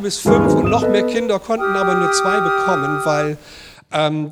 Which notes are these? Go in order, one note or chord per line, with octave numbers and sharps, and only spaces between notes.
D1 G2 E3 G#3 C#6 F6
D#3 F#3 G#3 B3 C4 D#4
G#1 D#6 E7
B3 A4 B4 D#5
B4
G4 G5 D#6 F6